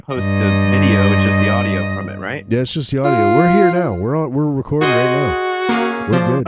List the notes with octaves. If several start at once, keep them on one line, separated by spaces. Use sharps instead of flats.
G2 D#5
F4
F#4 G#4 C5 D#5
A#3 C#4 G#4 F5
F3 C5 D5